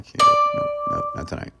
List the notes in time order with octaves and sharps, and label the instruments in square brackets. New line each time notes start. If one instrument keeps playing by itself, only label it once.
[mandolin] D5